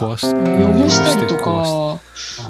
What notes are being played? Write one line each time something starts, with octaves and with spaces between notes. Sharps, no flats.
C3
F#3
A#2 B3 A#4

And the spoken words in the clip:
壊したりと壊